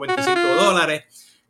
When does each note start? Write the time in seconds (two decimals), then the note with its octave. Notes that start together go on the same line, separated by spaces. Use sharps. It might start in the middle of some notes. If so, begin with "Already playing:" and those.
0.08 F#4
0.17 C#4
0.26 F#4
0.35 F4